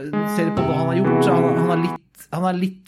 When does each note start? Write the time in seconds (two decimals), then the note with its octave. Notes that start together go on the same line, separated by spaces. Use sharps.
0.13 G#3
0.57 C3 E6
1.04 E3 B3 F#4 G#4